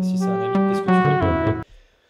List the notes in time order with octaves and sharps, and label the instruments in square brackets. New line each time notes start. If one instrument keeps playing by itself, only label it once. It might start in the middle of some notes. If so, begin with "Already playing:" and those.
Already playing: [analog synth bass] F#3
[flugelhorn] G4
[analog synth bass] G3
[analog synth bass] F#3 [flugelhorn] F#4
[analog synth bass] D3
[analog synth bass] F#2 [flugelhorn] E4
[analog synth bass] E2
A2